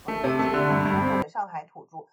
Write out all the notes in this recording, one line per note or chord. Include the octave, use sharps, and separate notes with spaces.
A3
C3
A3
D3
G2
G2
C4